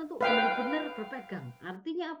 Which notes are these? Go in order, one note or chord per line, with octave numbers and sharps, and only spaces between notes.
B4 F5 G5